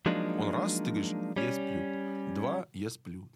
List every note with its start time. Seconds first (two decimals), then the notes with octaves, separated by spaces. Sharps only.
0.06 F3 F#3 G#3 A#3 D4 D#4
1.36 G3 C#4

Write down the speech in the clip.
Он раз, ты говоришь, я сплю. Два, я сплю.